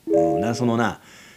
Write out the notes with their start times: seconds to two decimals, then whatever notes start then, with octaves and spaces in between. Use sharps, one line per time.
0.07 E4
0.10 G#4
0.13 D5
0.16 F5